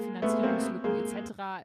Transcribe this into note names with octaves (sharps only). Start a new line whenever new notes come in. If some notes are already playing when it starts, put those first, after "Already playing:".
Already playing: G#3 A#3
A3 B3
A#3 C4
G#3 A#3